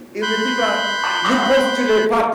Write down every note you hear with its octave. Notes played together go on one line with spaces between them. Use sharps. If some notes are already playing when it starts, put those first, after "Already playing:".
B5 C6 F#6 G6